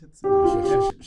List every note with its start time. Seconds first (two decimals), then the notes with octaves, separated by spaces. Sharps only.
0.24 G4
0.44 F4
0.64 G4